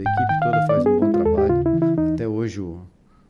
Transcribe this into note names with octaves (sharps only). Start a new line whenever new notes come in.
G#2 G5
F#5
D#3 G5
F5
D#3 F5
D5
B3
G#4
G#3 E4
F4
D#2 A4
G4
C#3 F4
E4
E3
E4
D#2 D#4